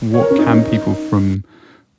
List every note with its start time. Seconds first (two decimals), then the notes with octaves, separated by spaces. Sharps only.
0.14 C#5
0.22 A#4
0.31 C#4
0.39 D#4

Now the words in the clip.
what can people from